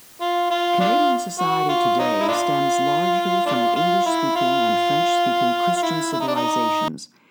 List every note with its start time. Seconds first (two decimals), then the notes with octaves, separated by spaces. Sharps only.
0.21 F4
0.50 F4
0.80 D4 F4
1.39 F#4
1.69 F4
1.99 F#3 D#4
2.20 E4
2.28 D4 F4
3.46 D4 F4
3.76 F4
4.06 E4
4.35 F4
5.76 F4
5.83 E4
6.13 E4
6.20 D#4
6.28 D4
6.35 D#4